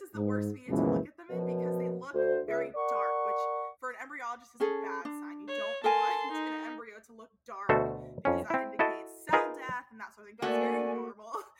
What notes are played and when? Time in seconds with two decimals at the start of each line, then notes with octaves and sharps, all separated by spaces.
0.15 G#2
0.68 F#1 C#2 F#2 B2 E3 F3
1.30 F#2 B2 F3
2.14 D2 C5
2.48 C#2 E5
2.75 A#4 D5 F#5 C#6
4.60 C#4 G#4 A4
5.05 D4
5.48 C#5
5.84 A4 A#4 G#5 A5 C6
6.32 D#4
7.69 D2 B2 A3 F#4 A4 C5
8.25 F2 C#4
8.50 C4 E4
8.79 E4 F#4 A4 D#5 A5
9.33 D#4 F4 G#4 A#4 B4
10.42 A3 A#3 F#4 D5 G#5